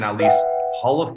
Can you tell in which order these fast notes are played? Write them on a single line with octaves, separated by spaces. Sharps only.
B4 E5 G5 F#5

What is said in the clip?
not least, Hall of